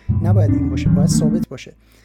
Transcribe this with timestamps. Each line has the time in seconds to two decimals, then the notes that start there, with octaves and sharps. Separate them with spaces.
0.09 F#2 B2 G#3
0.21 G#2
0.48 E2 B2 C#4 D4
0.85 A2 D#3 F3 F#3
1.11 A3 A#3 D4